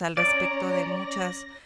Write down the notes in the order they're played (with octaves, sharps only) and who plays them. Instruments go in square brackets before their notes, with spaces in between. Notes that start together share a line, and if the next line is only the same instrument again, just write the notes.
[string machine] C#4 C#5 A#5 [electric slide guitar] D5
[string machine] A#6